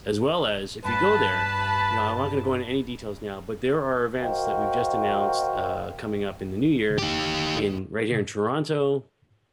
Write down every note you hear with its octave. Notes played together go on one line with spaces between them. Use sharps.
G2 B4 A5 B5
F#4 A#4 C5 D#5 F5 G5
D#4 G4